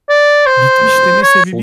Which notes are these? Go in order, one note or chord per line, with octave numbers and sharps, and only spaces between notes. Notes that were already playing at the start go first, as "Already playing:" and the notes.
D5
C5
C#5